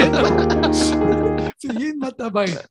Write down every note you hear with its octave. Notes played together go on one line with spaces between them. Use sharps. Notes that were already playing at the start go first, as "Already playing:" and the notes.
Already playing: D#2 D#3 A#4
G#4
D#2 F4
D#4
D#3
D#4
G#4
D#2 F4
G#4